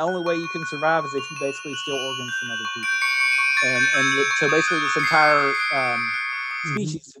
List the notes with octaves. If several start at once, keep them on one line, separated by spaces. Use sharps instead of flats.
F#6
C#6
C#6
F#6
F#6
C#6
C#6 F7
C#6 E7
F#6 F7
F#6 F#7
F7
C#6 F#7
C#6
G6
G6
C#6
G6 D7
C#6 C#7
C#6 D7
D#7
C#6 D7
C#6 A6
G6
E6 G#6
E6
C#6
D#6
F#6
D#6
C#7
D#6 C7
D#6
C#7
D#6
C#7
F#6 D7
D#6 D7
F#6
F#6
D#6
D#6